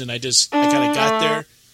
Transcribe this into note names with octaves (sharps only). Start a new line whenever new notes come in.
D4
A3